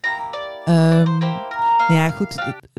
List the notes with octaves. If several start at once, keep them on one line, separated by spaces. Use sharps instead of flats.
A#3 E4 G4 A#5
D5
D5
C5
A#3 E4 G4 C5
A#4
F5
F5
D4 G4 F5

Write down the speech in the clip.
Ehm, nou ja, goed.